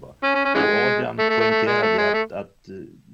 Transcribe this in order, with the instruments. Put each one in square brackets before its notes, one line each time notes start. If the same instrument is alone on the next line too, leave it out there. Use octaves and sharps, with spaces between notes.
[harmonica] C#4
C#4
C#4
C#3 E3 G#3
A3
A3
A3
A3
G#3
A3
G#3
A3